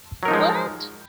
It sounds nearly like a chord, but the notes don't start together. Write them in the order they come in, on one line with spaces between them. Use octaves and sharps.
F#3 A#4 D#4 F3 G#3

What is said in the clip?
¿What?